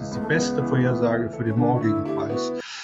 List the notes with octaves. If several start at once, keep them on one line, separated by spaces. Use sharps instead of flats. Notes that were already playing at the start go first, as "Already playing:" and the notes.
Already playing: C#2 C#3 E3
C#2 B3
A3
B3
C#3
E3
A3
E4
A4
C#4
D3 D4
F#4
A3 E4
E4 G4
B3 F#4